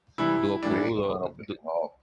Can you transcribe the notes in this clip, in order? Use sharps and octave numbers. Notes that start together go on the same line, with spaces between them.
C3 E3 G3 E4
A2 E3 G3 D4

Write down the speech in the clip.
dúo crudo.